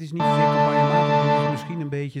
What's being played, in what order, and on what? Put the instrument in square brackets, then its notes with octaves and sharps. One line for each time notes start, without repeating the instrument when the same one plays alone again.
[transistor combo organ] D3 A3